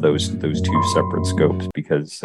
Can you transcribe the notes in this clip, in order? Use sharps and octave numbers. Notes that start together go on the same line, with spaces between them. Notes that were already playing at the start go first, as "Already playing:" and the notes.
Already playing: A2
F#2
F#3
F#2
B5
F#2 C6
F#3
F#2
F#3